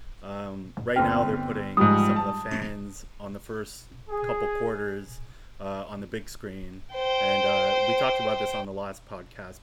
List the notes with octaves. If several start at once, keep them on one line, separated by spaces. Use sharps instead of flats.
G1 C4 G5 F6
G#2 F3 G3 D#6
A5
G#4
C5 G5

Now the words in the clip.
Um, right now, they're putting some of the fans on the first couple quarters uh, on the big screen, and uh, we talked about this on the last podcast.